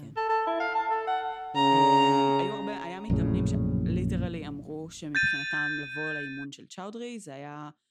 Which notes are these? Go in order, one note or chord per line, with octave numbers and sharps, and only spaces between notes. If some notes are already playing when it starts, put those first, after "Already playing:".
A4
A4
E4
F5
A5
A4
F#5
C#3 A#5
A#1 F#2 A2 C#3
G6 A6 D#7